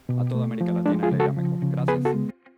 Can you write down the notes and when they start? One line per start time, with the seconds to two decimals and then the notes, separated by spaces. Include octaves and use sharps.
0.09 B2
0.35 A3
0.61 F3
0.86 G#3 D4
1.03 F4 G#4
1.12 C#3
1.20 F#4 A4
1.37 F3
1.62 C#3
1.88 B3 G#4 B4
2.05 F#4 A4
2.14 G#3